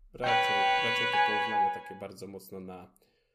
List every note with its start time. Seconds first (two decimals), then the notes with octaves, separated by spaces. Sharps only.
0.24 B4 C#5 G5
1.13 G#5